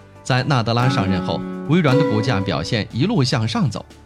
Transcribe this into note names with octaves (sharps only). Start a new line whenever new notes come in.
F#3 C#4
C#4 B4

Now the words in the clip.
在纳德拉上任后，微软的股价表现一路向上走。